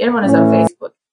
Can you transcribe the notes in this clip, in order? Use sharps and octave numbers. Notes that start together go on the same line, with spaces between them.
A2 E3 C#4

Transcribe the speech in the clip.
Everyone is on Facebook.